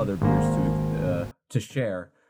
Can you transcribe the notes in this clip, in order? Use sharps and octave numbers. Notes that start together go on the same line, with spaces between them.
G#1 A#3